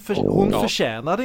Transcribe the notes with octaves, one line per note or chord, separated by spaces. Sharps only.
G1